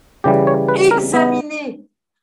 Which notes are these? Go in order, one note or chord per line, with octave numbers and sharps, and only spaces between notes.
C#3 E3 G3 G4
C#5
B4
A#4
B3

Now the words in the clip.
Examinez